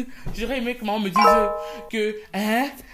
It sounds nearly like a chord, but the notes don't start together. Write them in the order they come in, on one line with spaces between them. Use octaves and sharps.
C6 G#5 B5 A#4 D#5